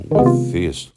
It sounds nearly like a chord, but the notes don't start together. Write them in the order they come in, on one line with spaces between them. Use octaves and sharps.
D#3 G#3 B3 C3 F4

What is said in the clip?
what theists